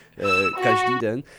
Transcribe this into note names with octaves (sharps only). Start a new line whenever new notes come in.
E6
F#4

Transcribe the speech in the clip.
eh, každý den.